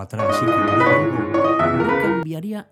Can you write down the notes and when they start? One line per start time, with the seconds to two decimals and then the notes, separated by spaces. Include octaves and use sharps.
0.19 C#5
0.28 G#2 D#5
0.43 E3 D#5
0.58 G#2
0.68 E3 D#5
0.80 B4
0.86 G#2 C#5
1.01 E3
1.15 G#2
1.31 E3 C#5
1.44 E3 D#5
1.59 E2 E5
1.74 E2
1.80 A#4
1.88 C#3 B4
2.03 E3 A#4